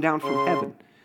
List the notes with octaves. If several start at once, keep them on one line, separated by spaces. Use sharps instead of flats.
C#3 C6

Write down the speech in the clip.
down from heaven,